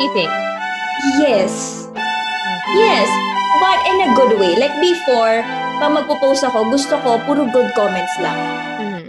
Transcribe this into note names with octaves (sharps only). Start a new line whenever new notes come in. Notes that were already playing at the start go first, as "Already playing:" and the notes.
Already playing: G3 D4 B5
E5 G5
F#5 A5
E3 A3 C4
F#5 A5
G3 B3 D4 A5 C6
G5 B5
G3 B3 D4 G5 B5
F#5 A5
E3 A3 C4 G5 B5
G5 B5
E3 B3 D4 E5 G5
F#5 A5
E3 B3 D4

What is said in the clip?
you think? yes. Okay. Yes. But in a good way. Like before, pag magpo-post ako, gusto ko puro good comments lang. Mhm.